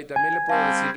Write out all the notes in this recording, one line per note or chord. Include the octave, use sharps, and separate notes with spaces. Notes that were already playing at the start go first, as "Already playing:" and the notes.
G#5 G#6
G3 C4 F5 A5